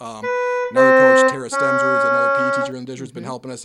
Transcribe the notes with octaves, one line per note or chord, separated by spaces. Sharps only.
B4
C4
C#4